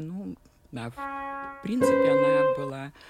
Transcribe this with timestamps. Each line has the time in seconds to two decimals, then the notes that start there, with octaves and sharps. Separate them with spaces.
0.98 C#4
1.81 C#4 B4 C5